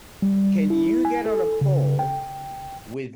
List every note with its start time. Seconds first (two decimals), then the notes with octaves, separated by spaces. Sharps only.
0.22 G3
0.70 E4
1.05 G#5
1.26 A4
1.61 C#3
1.99 G5